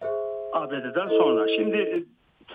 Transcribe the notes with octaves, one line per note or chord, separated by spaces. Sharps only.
G#4 C5 E5
E4 A4 C5 D#5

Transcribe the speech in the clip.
ABD'den sonra. Şimdi e,